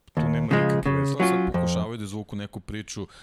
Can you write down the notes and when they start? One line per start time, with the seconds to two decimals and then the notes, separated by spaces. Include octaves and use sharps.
0.17 D#2
0.51 C#3 F3 G#3
0.86 C#3
1.20 F#3 C#4 F4
1.54 F2